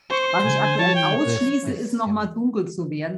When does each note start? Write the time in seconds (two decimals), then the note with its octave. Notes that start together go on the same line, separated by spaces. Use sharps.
0.10 C5 C#6
0.22 C#6
0.28 C6
0.44 G#5
0.62 G#5
0.78 C#5 A5
0.95 G5